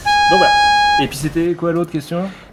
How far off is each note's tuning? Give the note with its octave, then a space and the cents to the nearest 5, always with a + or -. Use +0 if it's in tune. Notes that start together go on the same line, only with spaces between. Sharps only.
G#5 -10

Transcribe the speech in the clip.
Donc voilà. Et puis c'était quoi l'autre question?